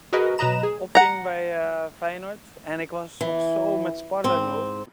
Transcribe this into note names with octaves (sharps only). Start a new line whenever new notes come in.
F#4 G#4 A#4 B4 D#5
B2 F#3 B4 D#5 A#5 E7
G#4
F#5 A#5
E3
G#2 C4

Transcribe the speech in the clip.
opving bij eh, Feyenoord. En ik was nog zo met Sparta in mijn hoofd.